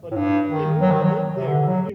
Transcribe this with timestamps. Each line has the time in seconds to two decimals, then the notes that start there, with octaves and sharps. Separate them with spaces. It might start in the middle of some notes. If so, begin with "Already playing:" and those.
0.11 A2
0.16 G2
0.48 D#3
0.81 F#3
0.92 D#3
1.03 F#3
1.37 C3
1.47 D3
1.68 F#3